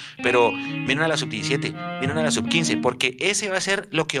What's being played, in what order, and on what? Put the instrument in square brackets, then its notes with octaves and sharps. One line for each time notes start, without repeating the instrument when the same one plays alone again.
[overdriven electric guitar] C4
C#4
[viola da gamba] D#3
D#3
D#3
F3
A#3
[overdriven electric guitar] C#4
D#4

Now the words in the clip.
Pero miren a la sub-17, miren a la sub-15, porque ese va a ser lo que